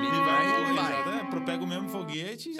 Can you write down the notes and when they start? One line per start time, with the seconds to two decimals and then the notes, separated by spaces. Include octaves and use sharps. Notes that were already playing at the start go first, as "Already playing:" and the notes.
Already playing: C#4
0.67 C#4
1.18 C4
1.72 A3